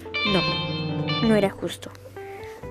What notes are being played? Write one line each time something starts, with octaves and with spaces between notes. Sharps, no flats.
D5
D#3 C5
F3
D#3
D3
D5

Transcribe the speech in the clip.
No, no era justo.